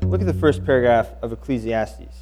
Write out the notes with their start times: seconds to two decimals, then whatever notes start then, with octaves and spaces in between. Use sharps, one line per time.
0.02 F#2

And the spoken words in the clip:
Look at the first paragraph of Ecclesiastes.